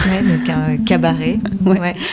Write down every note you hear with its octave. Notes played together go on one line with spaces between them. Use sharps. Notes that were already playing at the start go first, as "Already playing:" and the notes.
B3
C4
B3
A3
B3
C4
B3
A3
G#3
G3
F#3